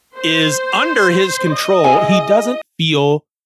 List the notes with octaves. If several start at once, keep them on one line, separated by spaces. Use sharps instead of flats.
C5
D#5
E4 G#4 G#5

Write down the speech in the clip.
is under his control. He doesn't feel